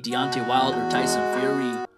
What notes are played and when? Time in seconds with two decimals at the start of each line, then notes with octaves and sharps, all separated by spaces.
0.11 B2 F#4
0.52 E2
0.92 G#3
1.32 B3